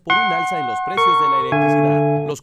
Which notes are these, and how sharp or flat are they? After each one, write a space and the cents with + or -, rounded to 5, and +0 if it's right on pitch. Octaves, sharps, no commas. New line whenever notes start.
F#5 +0 C6 +40
A#4 -25 C#6 +0
D3 +0 E5 +40 G#5 -5